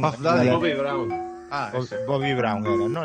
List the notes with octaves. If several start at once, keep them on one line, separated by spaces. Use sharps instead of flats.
B3
D5
F4
F#5
G#5
C5
F#5
A3
F4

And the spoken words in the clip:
Puff Daddy. Bobby Brown. ah, ese. Bobby Brown era, ¿no?